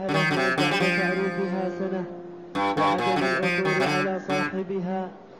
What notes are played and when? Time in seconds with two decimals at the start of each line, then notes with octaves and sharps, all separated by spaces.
0.09 D3
0.14 D#3
0.31 D3
0.37 C3
0.58 D3
0.71 G3
0.80 F3
2.55 G2
2.77 G2
2.98 A#2
3.16 D3
3.21 C3
3.43 F3
3.65 D#3
3.80 C3
3.86 D3
4.30 D3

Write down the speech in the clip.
له بعد تعريفها سنة وعدم العثور على صاحبها